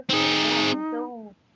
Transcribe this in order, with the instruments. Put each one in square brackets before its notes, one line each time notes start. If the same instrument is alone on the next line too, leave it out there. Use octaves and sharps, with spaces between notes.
[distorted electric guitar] C4 G#4 [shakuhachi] D#4